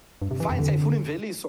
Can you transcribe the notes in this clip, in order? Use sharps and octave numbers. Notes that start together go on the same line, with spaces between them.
G2
C3
E3
F2
D3